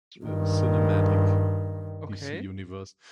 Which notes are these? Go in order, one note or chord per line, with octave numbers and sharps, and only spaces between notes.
G2 D#3